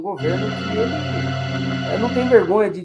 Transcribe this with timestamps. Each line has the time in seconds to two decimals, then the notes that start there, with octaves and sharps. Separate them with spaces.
0.15 F#2 C3 E5 F5 F#6